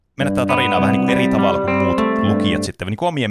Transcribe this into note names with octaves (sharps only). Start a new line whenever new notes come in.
G2
B3
C2
G3
G3
C4
A3
G2